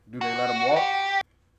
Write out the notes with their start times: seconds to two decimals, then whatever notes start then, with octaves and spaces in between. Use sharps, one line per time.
0.21 F#4
0.76 G4